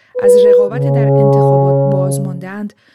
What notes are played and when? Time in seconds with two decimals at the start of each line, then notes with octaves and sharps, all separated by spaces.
0.16 B4
0.70 C#3